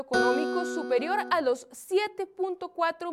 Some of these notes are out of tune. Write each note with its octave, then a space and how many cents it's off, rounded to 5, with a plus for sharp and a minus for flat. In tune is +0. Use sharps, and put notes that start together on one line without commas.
B3 +0 F#4 +0